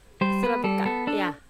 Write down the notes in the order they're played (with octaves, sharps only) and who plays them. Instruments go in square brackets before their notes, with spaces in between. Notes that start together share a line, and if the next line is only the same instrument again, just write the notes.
[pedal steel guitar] G3 C5
B3 B4
G3 A4
B3 A4
D4 A4